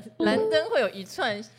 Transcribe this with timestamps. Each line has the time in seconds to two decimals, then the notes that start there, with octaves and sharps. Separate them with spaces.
0.20 E4
0.26 G#3
0.31 C4
0.37 A4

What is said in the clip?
蓝灯会有一串。